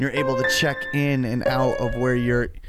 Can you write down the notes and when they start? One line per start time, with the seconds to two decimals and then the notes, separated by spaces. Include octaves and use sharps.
0.17 C5
0.44 A6
1.46 C#5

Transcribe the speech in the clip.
you're able to check in and out of where you're